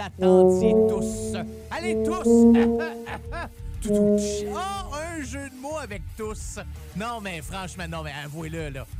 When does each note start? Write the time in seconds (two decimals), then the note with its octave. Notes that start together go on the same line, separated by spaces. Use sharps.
0.21 F#3
0.62 A3
1.84 A3
2.24 A#3
3.87 G#3